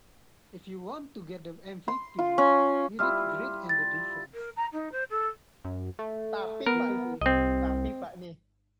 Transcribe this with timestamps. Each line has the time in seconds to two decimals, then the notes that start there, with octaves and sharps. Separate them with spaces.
1.88 C6
2.19 F4
2.38 C#4
2.99 G3 E4 F4 F6
3.69 A6
4.34 A#4
4.56 A#5
4.72 D#4
4.91 C5
5.10 A4
5.64 F#2
5.99 A3
6.66 B3 A#4
7.21 C2 C4 D#5